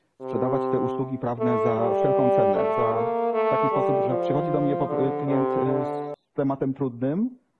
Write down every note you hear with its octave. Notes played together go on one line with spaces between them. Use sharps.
C3
A3
G3
A3
A#3
A3
G3
F3
D3
C3
D3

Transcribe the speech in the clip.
sprzedawać te usługi prawne za wszelką cenę, za w taki sposób, że przychodzi do mnie y, klient y, z tematem trudnym,